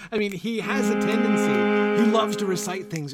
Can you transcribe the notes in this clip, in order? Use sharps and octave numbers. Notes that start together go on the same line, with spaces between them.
G#3 C4